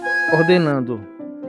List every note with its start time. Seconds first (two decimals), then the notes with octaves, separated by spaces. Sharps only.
0.04 G#5